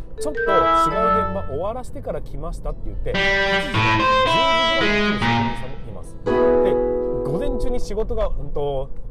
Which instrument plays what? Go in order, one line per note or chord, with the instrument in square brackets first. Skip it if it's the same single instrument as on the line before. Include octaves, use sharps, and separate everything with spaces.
[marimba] A4
A#4 G6
[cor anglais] E4
[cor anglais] E4 [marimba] G#5
[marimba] F2 F#3 D5 [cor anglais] A4
[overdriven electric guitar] G3
A2
C5
E4
G#3
A#2
[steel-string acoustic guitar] B3 E4 F#4 G#4 B4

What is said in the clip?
ちょっと違う現場終わらせてから来ましたって言って8時ではなく10時ぐらいに来る職人さんもいます。で午前中に仕事が、うんと